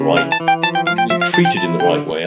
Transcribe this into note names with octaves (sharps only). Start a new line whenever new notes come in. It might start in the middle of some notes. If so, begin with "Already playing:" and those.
Already playing: C#3
E3 F5
A5
E3
G5
F3 A5
G5
F3 F5
G5
F3 E5
F5
F3 A5
G5
E4 A5
D3 G5